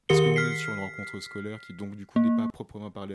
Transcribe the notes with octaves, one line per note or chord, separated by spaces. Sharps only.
D#3 G4 A#4 C#7 G7
F6 B6 C7
A#3